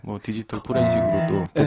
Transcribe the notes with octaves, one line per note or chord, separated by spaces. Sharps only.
F2 A#2 E5
D#3 E3